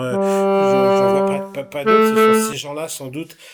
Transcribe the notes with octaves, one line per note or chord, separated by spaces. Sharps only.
G3
A3
A3